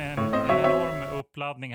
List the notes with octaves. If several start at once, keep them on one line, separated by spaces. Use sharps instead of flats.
A2 C#5
C4 C5 D#5
F#3 C#5 E5
C4 C#5 E5